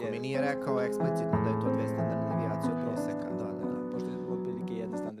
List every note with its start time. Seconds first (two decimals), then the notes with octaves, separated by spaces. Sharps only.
0.02 G#3
0.34 C4
0.68 G#3
1.00 E3
1.33 A2
1.65 C4
1.98 E3
2.31 E3
2.63 B3
2.97 D4
3.30 F#3
3.63 B3
3.95 F#3
4.27 F#3
4.61 F#3
4.93 D4